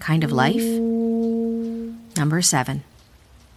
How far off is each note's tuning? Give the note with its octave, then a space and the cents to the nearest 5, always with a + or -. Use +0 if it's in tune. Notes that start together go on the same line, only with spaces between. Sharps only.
A#3 -30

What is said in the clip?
kind of life? Number seven.